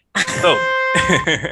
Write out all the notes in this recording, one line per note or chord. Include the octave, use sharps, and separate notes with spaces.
C5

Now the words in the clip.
So,